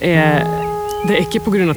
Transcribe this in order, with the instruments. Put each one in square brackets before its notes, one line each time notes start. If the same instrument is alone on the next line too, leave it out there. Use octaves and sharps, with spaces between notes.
[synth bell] E3 [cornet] G#4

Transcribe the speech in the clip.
er det er ikke pga.